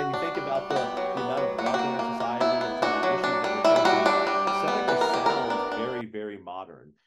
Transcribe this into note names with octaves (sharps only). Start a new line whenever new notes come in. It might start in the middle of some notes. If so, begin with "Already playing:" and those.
Already playing: F#4
D4
G3
G3
F#4
B3 G4
F#3
B3
F#3
A#3 F#4
G4
F#4
A#3
A#3
A#3
B3 E4
B3
D4 F#4
F#3
D4
G3
G3 E4
E4
G3 F#4
D4 G4
G3
G3
B3
E3 B4
A#4
E3 G4
B3 A#4
D4
D4